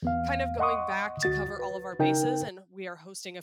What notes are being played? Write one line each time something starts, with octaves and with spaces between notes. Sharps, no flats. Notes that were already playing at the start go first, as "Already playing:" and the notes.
E2 B3 F5
D#5 F#5 C6 C#6 D#6
D2 F#4 A6
B4
C#3 D#4 A#4 G5